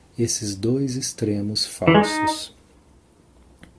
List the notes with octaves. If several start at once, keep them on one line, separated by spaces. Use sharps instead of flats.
E3
G#3
D#4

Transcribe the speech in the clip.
esses dois extremos falsos.